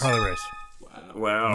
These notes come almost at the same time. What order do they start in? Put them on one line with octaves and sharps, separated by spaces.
G#5 A6 D#6